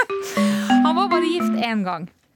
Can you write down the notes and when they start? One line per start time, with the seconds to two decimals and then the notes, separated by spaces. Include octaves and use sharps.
0.10 G4
0.37 G#3
0.70 B3
1.11 F4
1.40 A3